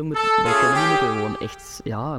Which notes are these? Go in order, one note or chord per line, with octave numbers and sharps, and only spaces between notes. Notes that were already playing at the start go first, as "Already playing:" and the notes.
A4
A3 C#4 F4 G#4
G4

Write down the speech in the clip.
moet, bij comedy moet je gewoon echt, ja, je